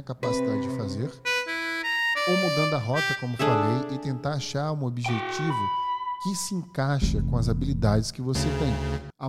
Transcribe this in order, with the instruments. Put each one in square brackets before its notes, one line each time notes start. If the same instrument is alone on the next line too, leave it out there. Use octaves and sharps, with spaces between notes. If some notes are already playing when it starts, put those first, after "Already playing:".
[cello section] C3 [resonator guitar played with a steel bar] B4
[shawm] B4
E4
A#5
D5
G4
[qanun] D4 G#4 A4 E5
[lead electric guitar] F#4 G5
B5
[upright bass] F1 E3
[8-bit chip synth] D2 C#3